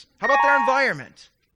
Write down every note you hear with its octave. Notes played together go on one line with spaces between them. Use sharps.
A#6
C#6
G#5
A#5